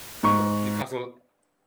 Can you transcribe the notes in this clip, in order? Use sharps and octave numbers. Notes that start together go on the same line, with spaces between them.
G#2 C#6